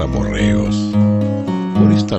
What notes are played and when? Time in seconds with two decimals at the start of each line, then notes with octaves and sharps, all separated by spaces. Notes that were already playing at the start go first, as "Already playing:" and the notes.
Already playing: E3 D#4
0.12 G#2
0.39 G#2
0.66 G#2
0.93 G#2
1.21 C#4
1.48 F#3
1.75 G#2